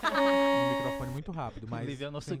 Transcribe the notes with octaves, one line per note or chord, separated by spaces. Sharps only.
C#4 A#5